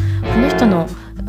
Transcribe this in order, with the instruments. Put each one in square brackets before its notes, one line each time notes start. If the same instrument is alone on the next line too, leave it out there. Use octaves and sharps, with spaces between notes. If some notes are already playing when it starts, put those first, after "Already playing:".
[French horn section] F#2 [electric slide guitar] A2 E4 A4 [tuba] F3 [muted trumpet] F4